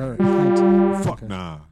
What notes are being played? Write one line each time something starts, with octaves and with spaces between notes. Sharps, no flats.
G3 F4